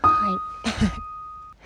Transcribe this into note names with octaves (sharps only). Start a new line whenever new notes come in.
D#6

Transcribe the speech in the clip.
はい